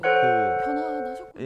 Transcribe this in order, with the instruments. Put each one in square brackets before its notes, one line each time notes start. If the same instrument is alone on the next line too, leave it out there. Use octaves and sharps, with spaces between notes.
[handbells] A4 C5 C#5 F#5 F#6